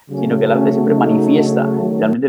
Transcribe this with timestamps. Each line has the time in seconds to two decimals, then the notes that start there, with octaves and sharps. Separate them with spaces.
0.10 C#3 F#3 A3 C#4
0.53 C#4
0.95 D#4
1.80 D#3 F#3 A3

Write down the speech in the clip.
sino que el arte siempre manifiesta realmente